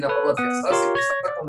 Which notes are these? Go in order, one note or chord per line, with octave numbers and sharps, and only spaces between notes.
A4 B4 C#5
B3 F#5 D#6
F4 G4 A#4 C#5 C6
C#5 G#6 A#6
D5